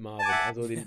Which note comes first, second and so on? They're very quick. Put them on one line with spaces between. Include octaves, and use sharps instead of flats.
A5 G#5 D6 F#5 E5